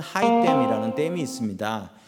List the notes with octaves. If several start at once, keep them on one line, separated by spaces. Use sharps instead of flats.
A#3
C4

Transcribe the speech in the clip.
하이댐이라는 댐이 있습니다.